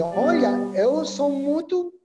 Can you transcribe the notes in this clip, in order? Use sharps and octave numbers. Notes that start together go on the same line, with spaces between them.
B2 G3 B3 G4 D5